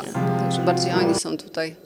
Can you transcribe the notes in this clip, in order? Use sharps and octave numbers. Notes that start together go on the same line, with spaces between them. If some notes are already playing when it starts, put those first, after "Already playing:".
C3 F3 G#3 F4
F#4
F4
F#4
A2 E3 G3 A#3